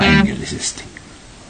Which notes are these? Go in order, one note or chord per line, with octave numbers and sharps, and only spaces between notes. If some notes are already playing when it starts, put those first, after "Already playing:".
G3